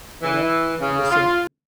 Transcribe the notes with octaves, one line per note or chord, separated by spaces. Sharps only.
E3
C#3
F4